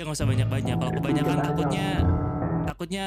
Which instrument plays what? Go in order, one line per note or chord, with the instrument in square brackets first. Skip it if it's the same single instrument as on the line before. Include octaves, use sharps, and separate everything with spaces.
[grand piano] E1 [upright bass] A2
[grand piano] E2
D3
E1
[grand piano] E1 [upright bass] F2
[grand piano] E2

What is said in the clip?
nggak usah banyak-banyak. Kalau kebanyakan Sedikit aja. takutnya takutnya